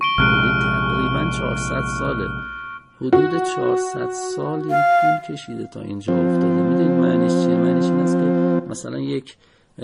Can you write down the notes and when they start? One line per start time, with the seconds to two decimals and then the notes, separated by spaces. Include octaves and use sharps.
0.01 C#6 D7 G7
0.18 A#1 C3 G#3 F6 F#6 D7
3.13 F#4
4.70 F5
6.08 F3 C4